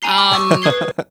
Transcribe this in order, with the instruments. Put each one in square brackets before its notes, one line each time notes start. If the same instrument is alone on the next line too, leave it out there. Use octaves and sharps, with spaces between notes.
[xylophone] G#5 A#5 C7 G7
D6
C#6 E6
B4 D#6 G#6 C7 G7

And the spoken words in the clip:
Um,